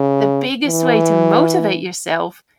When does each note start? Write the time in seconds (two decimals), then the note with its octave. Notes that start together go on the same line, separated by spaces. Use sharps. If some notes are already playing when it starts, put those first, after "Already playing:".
Already playing: C#3
0.67 E3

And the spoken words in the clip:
the biggest way to motivate yourself